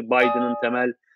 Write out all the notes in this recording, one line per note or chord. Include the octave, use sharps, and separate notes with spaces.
D5 G#5 D#6